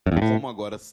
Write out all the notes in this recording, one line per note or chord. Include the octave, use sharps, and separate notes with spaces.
F#2
E2
G2
A2